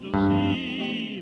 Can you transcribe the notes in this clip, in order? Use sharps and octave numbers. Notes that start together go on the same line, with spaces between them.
G2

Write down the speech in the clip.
to see,